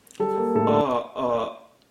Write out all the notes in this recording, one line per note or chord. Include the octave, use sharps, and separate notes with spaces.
G3 A4
A#3
A2 A4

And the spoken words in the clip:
А, а,